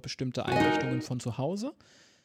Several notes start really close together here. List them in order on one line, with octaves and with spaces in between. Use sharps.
F#4 G#5 D#5 D#4 A#4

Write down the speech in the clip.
bestimmte Einrichtungen von zu Hause,